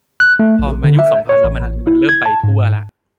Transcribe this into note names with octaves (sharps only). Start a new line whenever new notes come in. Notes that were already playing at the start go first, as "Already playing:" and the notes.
F#6
A3
A#1
D3
E5
C#5
A1
E4
G#6
A5
G#2